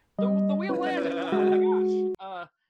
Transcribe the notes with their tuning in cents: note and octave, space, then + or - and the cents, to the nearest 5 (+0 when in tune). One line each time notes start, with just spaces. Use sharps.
G3 +0 D#5 +0
C#4 +5 E4 +0 B4 -10
G#3 +0 F#4 +0